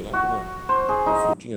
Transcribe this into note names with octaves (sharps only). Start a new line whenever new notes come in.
F#4
C5
G#4
D#4